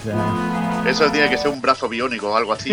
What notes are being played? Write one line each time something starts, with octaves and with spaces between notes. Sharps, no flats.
F3 A3 B3 F4
F5 G#5 A#5
A4 F5 A#5
D5 F#5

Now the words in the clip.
o sea, Eso tiene que ser un brazo biónico o algo así.